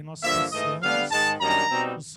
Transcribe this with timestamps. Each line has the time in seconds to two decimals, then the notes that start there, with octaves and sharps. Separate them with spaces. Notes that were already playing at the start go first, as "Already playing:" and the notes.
0.23 G2 D3 F3 A#3 E5
0.52 G#2 E3 A3 D#5
0.81 D3 G3 B3 D4 F5
1.11 G#2 D#3 G#3 A5
1.40 F#2 D#3 G3 A#3 D4 A#5
1.71 B2 G3 C4 D#4